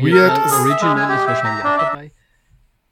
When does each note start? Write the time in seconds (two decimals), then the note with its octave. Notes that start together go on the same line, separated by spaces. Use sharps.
0.12 A#4
0.28 A4
0.51 G#4
0.70 E5
0.81 G#3
0.97 G#5
1.09 G4
1.27 E5
1.45 A#5
1.64 D4
1.78 E5